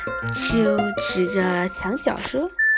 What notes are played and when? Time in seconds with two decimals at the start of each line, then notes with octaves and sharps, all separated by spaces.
0.07 C5
0.22 A#2
0.36 C4
0.49 E3
0.65 C#5
0.78 F5
0.97 D5
1.09 B3
1.27 B4
1.41 D4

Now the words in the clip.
就指着墙角说